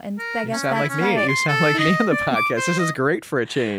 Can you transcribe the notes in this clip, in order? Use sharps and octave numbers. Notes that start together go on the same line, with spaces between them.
A#4
C#4
E4
C#4
D5
C6
A4
D#5
D5
D6
C5
D#5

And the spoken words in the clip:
And I guess you guess sound like me. You sound like me on the podcast. This is great for a change.